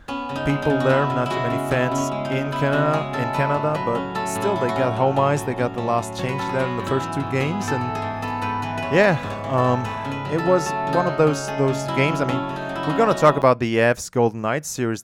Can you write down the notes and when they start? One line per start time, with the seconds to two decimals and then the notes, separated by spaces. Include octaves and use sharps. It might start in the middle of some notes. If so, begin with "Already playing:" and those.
0.08 B3 C#4
0.29 C#3
0.36 D#4
0.49 G#3
0.62 D#4
0.70 C#3
0.80 F#4
0.89 B3 E4
1.10 C#3
1.26 G#3 E4 F#4
1.50 C#3
1.71 B3 E4
1.92 C#3
1.98 C#4
2.12 G#3
2.25 D#4
2.32 C#3
2.52 B3 E4
2.72 C#3 F#4
2.93 G#3 G#4
3.13 C#3 A4
3.34 A3 B4
3.54 A2
3.75 F#3 B4
3.95 C#4
4.15 A3 A4
4.35 A2
4.42 E4
4.56 F#3
4.69 F#4
4.76 C#4
4.96 A3
5.16 A2
5.37 F#3
5.58 C#4
5.78 A3
5.98 A2
6.18 F#3 C#5
6.29 B4
6.38 C#4 A4
6.49 G#4
6.59 B3 F#4
6.79 G#2
6.87 E4
7.00 E3
7.20 G#2
7.40 B3 G#4
7.61 G#2
7.68 A4
7.81 E3
7.95 G#4
8.02 G#2
8.22 B3 A4
8.42 G#2 B4
8.62 E3 B4
8.78 G#2 B4 C#5
9.03 B3 B4
9.23 G#2
9.30 C#5
9.44 E3
9.58 A4
9.64 G#2
9.84 A3 B4
10.05 C#3
10.11 B4
10.25 F#3
10.38 A4
10.46 C#4
10.66 A3 A4
10.87 C#3
10.93 D#4
11.07 F#3
11.27 C#4
11.47 A3 G#4
11.68 C#3
11.88 F#3 E4
12.08 C#4
12.29 A3 C#4
12.49 C#3
12.56 D#4
12.69 F#3
12.76 E4
12.83 F#4
12.90 C#4
13.10 B3 F#4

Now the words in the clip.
people there, not too many fans in Canada. In Canada, but still they got home ice. They got the last change there in the first two games, and yeah, um, it was one of those those games. I mean, we're gonna talk about the Avs Golden Knights series.